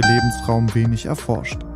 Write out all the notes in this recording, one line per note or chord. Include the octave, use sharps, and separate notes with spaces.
G5